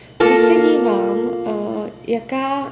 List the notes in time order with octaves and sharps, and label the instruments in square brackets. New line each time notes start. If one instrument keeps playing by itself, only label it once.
[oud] A#3 F4 A4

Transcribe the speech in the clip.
Když se dívám, uh, jaká,